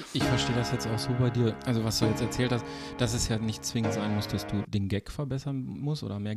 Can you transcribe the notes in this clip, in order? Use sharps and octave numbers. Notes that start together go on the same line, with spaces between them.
C#2 C#3 G#3
D#2 C#3 G#3 D#4
G#2 D#3 A#3 C#4